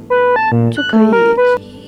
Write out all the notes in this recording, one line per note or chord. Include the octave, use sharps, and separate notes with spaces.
B4
A5
A#2
F#6
A3
A#4
B4